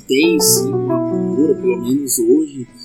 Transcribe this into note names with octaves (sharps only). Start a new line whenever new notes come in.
F#3 A4
A4
B2
G4
B2
F#4
B2 E4
F#3
F#3
F#3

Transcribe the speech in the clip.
Tem sim uma procura, pelo menos hoje,